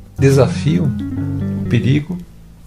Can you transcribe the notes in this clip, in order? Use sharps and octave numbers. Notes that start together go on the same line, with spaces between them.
F#2 D3 D#3
E3
F3
F#3
G3
G#3
C#4
C4
G2 D3 C#4
G3
F#3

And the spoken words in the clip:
desafiam o perigo,